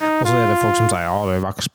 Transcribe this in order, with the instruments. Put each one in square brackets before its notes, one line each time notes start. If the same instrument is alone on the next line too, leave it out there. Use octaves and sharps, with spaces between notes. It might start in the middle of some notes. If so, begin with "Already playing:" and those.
Already playing: [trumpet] D#4
F4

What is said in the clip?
Og så er det folk som sier ja, det vokser